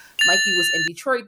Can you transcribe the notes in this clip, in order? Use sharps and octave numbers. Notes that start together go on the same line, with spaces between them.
A6 F7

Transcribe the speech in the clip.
Mikey was in Detroit.